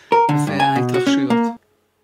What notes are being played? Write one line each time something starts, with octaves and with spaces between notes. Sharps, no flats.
A#4
D3
G2
G#5
B2
F#4
C#4
A#3